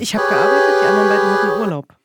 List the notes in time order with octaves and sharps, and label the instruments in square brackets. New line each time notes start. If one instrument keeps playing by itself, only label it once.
[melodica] G4 G#4 B4 C#5